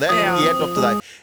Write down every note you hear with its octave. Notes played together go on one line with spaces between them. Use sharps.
F3 D#6
F3
C4
F3
G#3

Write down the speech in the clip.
Det er Ja. helt opp til deg.